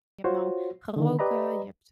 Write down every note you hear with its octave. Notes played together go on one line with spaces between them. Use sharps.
F4 F#4 C5 C#5
D3 D#3
G4 B4 D5 D#5 A#5 B5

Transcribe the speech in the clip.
Je hebt nou geroken, je hebt...